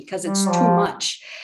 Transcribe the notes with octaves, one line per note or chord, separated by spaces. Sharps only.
G3
F3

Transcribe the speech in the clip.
because it's too much.